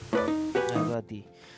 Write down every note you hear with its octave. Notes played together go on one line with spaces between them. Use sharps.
A2 B4 D5
D#4
F#4 G4 B4 G#5
G#2 E3 D#4